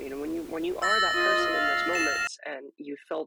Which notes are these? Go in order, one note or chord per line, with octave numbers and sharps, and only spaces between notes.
E6 A6 A#6
F4 D#5
F5
A#6 E7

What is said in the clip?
You know, when you when you are that person in those moments and you fill